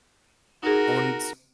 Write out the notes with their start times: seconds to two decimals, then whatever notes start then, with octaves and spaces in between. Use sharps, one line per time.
0.63 D#4 F#4 G#4 A#4